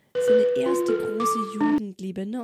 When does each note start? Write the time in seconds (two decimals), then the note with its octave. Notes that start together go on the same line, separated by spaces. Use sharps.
0.15 B4
0.28 B4
0.66 F4
0.89 A4
1.20 D6
1.61 D4